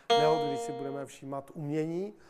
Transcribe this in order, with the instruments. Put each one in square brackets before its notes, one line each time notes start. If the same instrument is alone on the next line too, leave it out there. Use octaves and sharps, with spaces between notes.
[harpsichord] A#3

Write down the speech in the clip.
nehod. Když si budeme všímat umění,